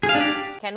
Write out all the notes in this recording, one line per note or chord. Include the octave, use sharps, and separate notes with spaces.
G#4
F5
D4
G4